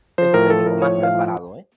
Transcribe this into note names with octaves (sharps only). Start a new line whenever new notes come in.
F3 C5
A2 A#4
F3 A4
A2 A#4
F3 C#5
A2
F5
F3